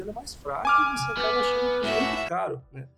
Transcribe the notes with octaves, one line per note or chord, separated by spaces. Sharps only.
G#5 D6 F6
B3
A2 F#4 E5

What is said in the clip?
ela é mais fraca e você acaba achando tudo muito caro, né?